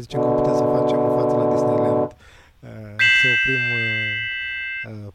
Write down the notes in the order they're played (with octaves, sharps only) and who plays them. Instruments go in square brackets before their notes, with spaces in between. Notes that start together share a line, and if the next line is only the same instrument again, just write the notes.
[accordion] B2 D3
[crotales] G6 B6 C7 E7 F#7